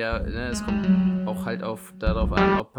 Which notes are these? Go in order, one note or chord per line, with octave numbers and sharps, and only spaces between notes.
G#3
A3
A3
G#3
G3
F#3
F3
F3
G3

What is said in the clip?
ja, ne, es kommt auch halt auf darauf an, ob